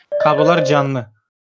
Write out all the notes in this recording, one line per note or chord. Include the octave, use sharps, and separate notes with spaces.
D5
D#5
D5
C5